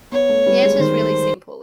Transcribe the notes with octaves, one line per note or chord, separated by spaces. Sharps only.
B3 C#5
A3
G3
G#3
D#3 C5